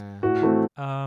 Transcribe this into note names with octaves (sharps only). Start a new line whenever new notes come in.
A2 F#4
E3 A3 C4